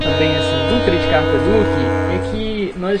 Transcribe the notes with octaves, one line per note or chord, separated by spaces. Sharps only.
F#2 D#4 B4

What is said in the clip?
também assim do Credicarpa Eduque é que nós